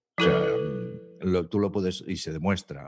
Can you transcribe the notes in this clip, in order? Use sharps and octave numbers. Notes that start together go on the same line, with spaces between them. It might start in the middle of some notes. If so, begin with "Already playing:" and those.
F3 E4 A4 B4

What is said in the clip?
O sea, mm, tú lo puedes y se demuestra.